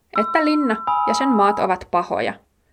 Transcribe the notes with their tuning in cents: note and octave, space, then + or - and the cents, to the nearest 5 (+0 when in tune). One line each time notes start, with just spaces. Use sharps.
C6 -45 E6 +30
G#5 +0 B5 -10 D#6 +45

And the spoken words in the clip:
että linna ja sen maat ovat pahoja.